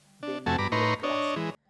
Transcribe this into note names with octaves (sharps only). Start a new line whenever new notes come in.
D4
F2 C3 A3 F#4 G#5 A5
G2 A#5 B5 D6
A2 D#4 B4 A#5 C6 C#6
D4 C#5 D#5
E3 G#3